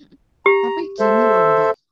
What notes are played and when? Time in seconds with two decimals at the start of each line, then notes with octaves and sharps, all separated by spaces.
0.46 G4 A#5
1.00 A4 C5 E5